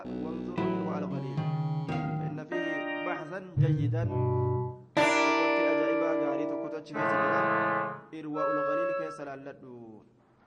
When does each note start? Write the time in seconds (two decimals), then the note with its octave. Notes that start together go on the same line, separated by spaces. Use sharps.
0.04 B1
0.58 A1 F#3 E4
1.10 C#3
1.37 D#3
1.88 E2 D#3 F5
2.02 D1
2.52 D4 F4 D#5 G5 A#5
3.57 B2 D3 D#3
3.79 A#2
4.03 G2 B2
4.97 D4 E4 G4 A#4
6.94 A2 C#3 E3 F3 G#3 A3
8.36 C#5 E6